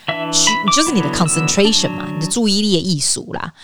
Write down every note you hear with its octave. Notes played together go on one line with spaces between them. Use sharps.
E3 D4 E5
B5
D6
D3 F#3 B3 E4
E6
F#3 D4